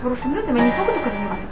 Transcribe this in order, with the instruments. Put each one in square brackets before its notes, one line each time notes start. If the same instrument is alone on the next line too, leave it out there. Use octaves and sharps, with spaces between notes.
[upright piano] A5
[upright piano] F#3 A#6 [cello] D4 G4 [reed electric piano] D#5 G#5 B5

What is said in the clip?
хорошим людям они смогут только заниматься